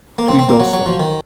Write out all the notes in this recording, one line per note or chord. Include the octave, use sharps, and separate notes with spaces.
A#3
C4
C4
A#3
F#3
F#3
F3
D#3